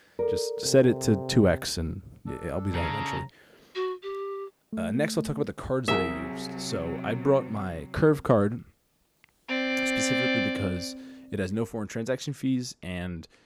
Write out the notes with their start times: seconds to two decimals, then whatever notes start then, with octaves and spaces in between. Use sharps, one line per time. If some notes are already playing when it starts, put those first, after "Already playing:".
0.19 A4 A#4 D5
0.64 C3
2.26 D4 A4
2.75 C#3 A#5
3.75 F#4
4.03 G4
4.73 A3
5.88 C2 C3 F#3 G#4 A#4 E5
9.48 C4 D5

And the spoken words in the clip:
just set it to 2x and I'll be done eventually. Uh, next, I'll talk about the cards that I used. So I brought my Curve card specifically because it has no foreign transaction fees and